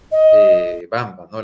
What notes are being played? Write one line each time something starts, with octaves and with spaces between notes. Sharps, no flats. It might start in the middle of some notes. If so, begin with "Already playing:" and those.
D#5